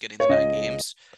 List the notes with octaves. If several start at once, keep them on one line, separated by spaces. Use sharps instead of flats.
C#5
C#2 D#5